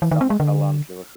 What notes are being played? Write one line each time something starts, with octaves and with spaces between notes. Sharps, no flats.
E3
D#3
C4
G#3
D3